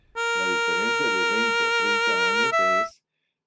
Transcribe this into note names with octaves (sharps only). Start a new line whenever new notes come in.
A#4
E5